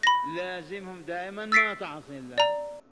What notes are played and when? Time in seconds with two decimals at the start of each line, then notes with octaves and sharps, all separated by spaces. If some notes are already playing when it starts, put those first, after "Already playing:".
0.03 B5 A#6
1.52 E6 A6 B6 C7 D7
2.38 D5 A#5